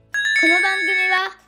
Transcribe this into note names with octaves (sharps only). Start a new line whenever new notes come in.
G#6
A6
C#7
C#7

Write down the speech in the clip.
この番組は